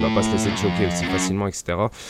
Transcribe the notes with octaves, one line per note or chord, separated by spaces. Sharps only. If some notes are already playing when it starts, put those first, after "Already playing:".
Already playing: A2
G2
F#2
F2
F2
F#2